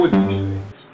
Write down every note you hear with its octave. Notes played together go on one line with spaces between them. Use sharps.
G2